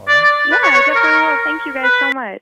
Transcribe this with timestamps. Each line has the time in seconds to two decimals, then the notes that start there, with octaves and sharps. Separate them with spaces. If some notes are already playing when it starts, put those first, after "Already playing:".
0.08 D5
0.52 B4
0.63 C#5
0.74 C#5
0.95 A#4
1.83 B4